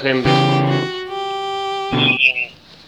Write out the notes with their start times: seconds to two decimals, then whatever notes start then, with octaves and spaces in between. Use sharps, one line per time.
0.25 C#3 E3 G4
0.68 F#4
1.09 G4
1.92 B2 D3